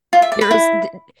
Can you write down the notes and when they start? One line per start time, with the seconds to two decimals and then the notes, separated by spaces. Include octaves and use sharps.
0.13 F4
0.22 E5
0.32 D5
0.41 B4
0.51 E4